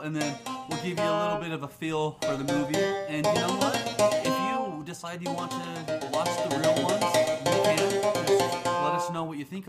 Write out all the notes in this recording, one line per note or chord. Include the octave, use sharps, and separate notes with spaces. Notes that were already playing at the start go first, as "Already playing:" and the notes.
A#3
C4
A#3
G#3
D#3
F3
G3
G#3
A#3
C4
C#4
A#3
A#3
G#3
D#3
C4
C#4
C4
C4
C4
A#3
D#3
C#3
D#3
F3
D#3
C#3
D#3
C#3
D#3
F3
D#3
D#3
F3
G3
G#3
G3
G3
G#3
F3
G3
F3
F3
F3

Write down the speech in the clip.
and then we'll give you a little bit of a feel for the movie. And you know what? If you decide you want to watch the real ones, you can. Just let us know what you think